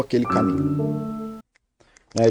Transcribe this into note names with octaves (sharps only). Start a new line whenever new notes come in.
D6
F#2 E6
D3
A3